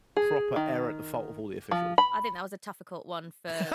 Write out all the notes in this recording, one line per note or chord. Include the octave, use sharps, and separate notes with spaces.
G#4
D#3
F3
B5